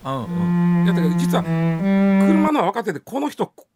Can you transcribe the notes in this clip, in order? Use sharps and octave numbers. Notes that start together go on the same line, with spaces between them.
F3
E3
G3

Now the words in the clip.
うんうんやったけど実は車のは分かっててこの人